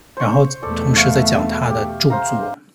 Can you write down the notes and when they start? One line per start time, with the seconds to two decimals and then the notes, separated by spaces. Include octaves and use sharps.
0.17 C5 C#6
0.62 E2 B2 A3 A4 D5
0.96 E5 F5 C#6
1.70 G4
2.10 C5 F5 A#5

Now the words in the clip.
然后同时在讲他的著作，